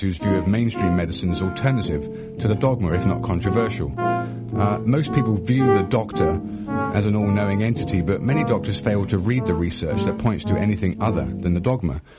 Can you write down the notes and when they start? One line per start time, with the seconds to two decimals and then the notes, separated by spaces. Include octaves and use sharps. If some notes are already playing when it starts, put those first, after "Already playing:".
0.21 E2 C3 E3 G#3 D#4
0.74 E2 C3 E3 G#3 F4
1.28 C#3 F#3 A3 D4 F4
1.82 C#3 F#3 A3 D4
2.36 C2 A#2 F3
2.90 C2 A#2 F3 F4
3.44 A#2 F3 G#3 C4 E4 F#4
3.98 A#2 F3 G#3 C4 E4 F4
4.52 A#1 A2 E3 A3 F#4
5.05 A#1 A2 E3 A3 F#4
5.60 A1 G#2 F3 A#3 D4 G4
6.13 A1 G#2 F3 A#3 D4 G4
6.67 F1 D#2 D3 C#4
7.21 F1 D#2 D3 D4
7.75 C#2 C#3 E3 G#3 B3
8.29 C#2 C#3 E3 G#3 A#3 B3
8.83 E2 B2 G#3
9.36 E2 B2 G#3 A3
9.90 A1 A2 F3 G3
10.44 A1 A2 F3 G#3
10.98 G1 G2 E3 A3